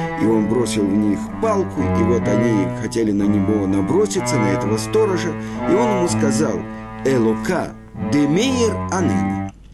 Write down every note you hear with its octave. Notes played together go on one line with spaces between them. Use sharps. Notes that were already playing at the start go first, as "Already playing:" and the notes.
Already playing: E3
A2
G2
F#2
B2
G2
G2
B2
A2
B2
A2
A2
A2
F#2
G2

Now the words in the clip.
и он бросил в них палку, и вот они хотели на него наброситься, на этого сторожа, и он ему сказал, «Элока демейер аныни»,